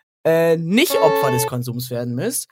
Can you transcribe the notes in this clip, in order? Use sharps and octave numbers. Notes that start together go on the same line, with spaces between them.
C#4 A4